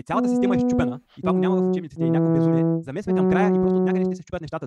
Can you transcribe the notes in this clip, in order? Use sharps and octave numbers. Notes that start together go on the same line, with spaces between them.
B3
F#3
E3
F#3